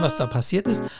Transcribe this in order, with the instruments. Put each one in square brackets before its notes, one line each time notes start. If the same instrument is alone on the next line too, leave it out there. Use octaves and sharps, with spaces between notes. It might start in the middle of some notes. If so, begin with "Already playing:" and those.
Already playing: [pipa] D#4
[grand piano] B2 G#3 C#4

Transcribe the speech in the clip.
was da passiert ist.